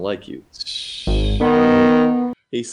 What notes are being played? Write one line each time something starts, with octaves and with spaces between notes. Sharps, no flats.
G#1
D#3 B3